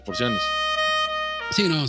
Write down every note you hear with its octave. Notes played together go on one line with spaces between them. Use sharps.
D#5
D#5
D#5
A#4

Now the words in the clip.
porciones. Sí, no, o